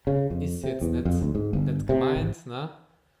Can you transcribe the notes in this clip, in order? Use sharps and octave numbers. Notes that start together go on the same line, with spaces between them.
C#3
F2
C3
E2
F2
D2
G#2
G1
C3
G#1